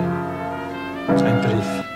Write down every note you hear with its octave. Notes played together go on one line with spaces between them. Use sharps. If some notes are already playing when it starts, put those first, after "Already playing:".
Already playing: F#2 C#3 F3
C#2 C#3 E3 G3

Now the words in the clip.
Ein Brief.